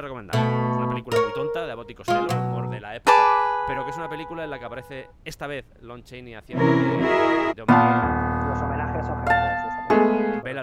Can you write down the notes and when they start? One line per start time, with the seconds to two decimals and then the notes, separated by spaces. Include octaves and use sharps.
0.33 B2 A3
1.12 A#4 C#5
2.08 G#3 F4
2.29 B2 F#3
3.07 G#4 B4 A5 D6
6.52 C3 E3 C#4 E4 A#4
6.99 E4 F#4 G#4 A#4 D#5 E5
7.68 A#2 B3 F5 A5
8.02 D#1
9.27 F5 A5
9.90 G#3 A3 B3 G#4